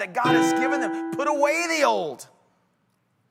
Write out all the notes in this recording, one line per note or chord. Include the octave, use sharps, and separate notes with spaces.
E4 B4 G5 A#5